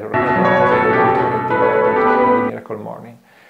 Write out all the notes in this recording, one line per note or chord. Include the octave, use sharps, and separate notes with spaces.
B2 E5
F#3
C#5
B2 B4
A4
B2 A4
G4
B2 A4
A3
A3 B4
C#5
A3 B4
A4
B3 G4
B4
B3 B4